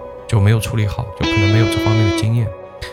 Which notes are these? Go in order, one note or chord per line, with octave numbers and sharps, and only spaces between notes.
E4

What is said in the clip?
就没有处理好，就可能没有这方面的经验，